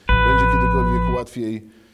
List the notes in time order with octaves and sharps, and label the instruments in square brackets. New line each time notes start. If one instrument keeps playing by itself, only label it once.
[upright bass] A1 F3 [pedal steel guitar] B4